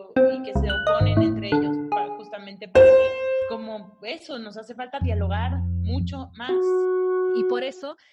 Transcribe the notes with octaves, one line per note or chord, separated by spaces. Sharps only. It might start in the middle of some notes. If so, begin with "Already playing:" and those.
C4
C#2
F#6
D#5
G#1
A2
D3
G#4
C5
F2
F#4